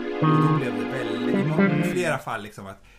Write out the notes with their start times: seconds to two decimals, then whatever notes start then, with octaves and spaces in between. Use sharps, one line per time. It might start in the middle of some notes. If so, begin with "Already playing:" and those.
Already playing: B3 D4 F4 G#4
0.22 D#3
1.33 F3 G3 G#3 D4 F4 C5
1.58 G3